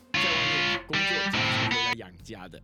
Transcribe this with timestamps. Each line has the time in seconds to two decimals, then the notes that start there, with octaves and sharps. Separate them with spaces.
0.15 F4 C#5
0.95 G3
1.34 A2 C4
1.72 B3